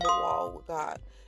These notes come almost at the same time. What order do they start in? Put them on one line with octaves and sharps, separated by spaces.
F5 D#6 C6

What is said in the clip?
the wall with God.